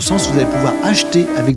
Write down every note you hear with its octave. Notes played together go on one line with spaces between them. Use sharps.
D#4
D3 G3 C4 D4 E4
D#4
D4 E4
D#4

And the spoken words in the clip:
sens où vous allez pouvoir acheter avec